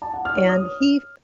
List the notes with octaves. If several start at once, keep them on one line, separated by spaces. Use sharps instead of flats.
A5
F#5
F6
C#5
D#6